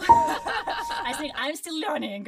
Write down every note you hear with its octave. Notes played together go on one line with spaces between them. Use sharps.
A#5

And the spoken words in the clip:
I think I'm still learning.